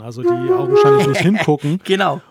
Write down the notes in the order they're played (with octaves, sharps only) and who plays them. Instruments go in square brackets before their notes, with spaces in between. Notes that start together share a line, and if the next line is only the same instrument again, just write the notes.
[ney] F4
F#4
G#4